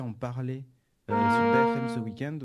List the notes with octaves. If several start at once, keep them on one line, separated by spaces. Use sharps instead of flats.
A#3 A#4